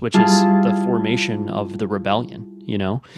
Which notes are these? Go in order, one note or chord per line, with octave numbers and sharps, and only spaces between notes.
G3 E4 F4 G#4 A5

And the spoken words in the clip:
which is the formation of the rebellion you know